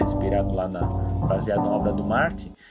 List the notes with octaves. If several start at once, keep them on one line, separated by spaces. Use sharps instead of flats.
E1 B1 G2 D4
A1 F#2 A#2
A#1 A2 D3 F3
C3 F3 B3 D4
G1 D2 G3